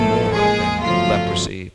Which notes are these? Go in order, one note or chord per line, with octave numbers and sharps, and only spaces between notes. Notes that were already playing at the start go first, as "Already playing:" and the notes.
Already playing: A1 G#2 F3 A3 A#3 A4
G#3 G#4
G1 F2 C#3 F3 F#3 A3 F4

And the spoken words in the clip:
more than leprosy,